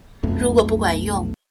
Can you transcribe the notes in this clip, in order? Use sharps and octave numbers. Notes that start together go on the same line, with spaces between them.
B1 F2 B2 A3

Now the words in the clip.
如果不管用，